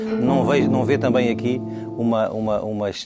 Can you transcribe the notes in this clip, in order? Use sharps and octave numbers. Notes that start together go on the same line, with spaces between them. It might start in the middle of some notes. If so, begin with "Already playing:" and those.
Already playing: A3
A3
F3
F3
A2
A3
A2
A2
A3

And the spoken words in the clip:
Não vê, não vê também aqui uma, uma, uma,